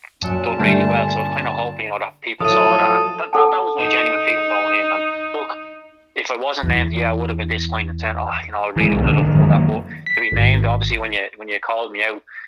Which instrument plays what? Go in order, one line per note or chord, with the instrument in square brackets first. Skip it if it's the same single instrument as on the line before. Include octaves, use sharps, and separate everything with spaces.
[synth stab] F#2 F#3 [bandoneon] A#2 A5 [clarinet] C#4
[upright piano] G2 D3 B4 [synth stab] G3 A3 D4
[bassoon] A2 [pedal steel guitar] F3 F#3 [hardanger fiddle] A4 [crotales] D#6 D#7
[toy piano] A4 F#5 A5
[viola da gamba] D#4
[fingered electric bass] E2 E3
[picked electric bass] E3 F#3 G#3
C2 B2
D3 D4
A1 D#3
F#2 D#3 F3 G#3
F#2 D#3 F#3 A#3
[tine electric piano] B6
G#1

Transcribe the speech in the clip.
done really well. So I was kind of hoping, you know, that people saw that, and that, that, that was my genuine feeling going in. And look, if I wasn't named, yeah, I would have been disappointed. Saying, oh, you know, I really would have loved to win that. But to be named, obviously, when you when you called me out,